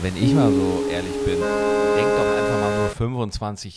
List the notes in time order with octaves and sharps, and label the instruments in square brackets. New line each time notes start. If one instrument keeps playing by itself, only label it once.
[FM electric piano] C#4 [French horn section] D4 G#4
[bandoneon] G#3 C5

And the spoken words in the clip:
wenn ich mal so ehrlich bin, denk doch einfach mal nur 25